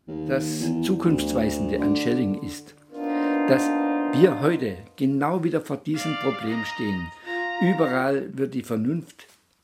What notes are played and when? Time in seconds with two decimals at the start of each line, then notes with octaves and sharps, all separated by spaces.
0.08 D#2
0.60 E2
1.04 D2
1.78 D3
2.91 A#3 B3 D4 D#4 F4 C5
5.94 D5 F5
6.46 D#5 A#5
7.26 F4 A#5